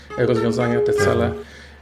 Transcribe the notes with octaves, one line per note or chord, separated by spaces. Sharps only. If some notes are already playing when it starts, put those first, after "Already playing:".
G#4
A4
G#4
G4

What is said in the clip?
rozwiązania, te cele